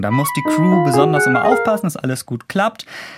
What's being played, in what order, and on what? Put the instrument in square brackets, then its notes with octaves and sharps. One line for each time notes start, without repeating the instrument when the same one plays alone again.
[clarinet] B5
C#6
B5
[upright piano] D#4
F4
G#4
F#4
[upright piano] G#4 [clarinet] F#5
[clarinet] F5
[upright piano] G#4 [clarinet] D#5
[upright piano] A#4 [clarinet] F5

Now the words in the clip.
Da muss die Crew besonders immer aufpassen, dass alles gut klappt.